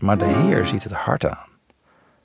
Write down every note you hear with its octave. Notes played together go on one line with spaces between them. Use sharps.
C3 E3 G#3 C#4 F4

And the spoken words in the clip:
Maar de Heer ziet het hart aan.